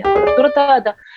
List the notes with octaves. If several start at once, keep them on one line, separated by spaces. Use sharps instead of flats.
G4
G#4
D5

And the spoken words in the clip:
на клавиатурата, а да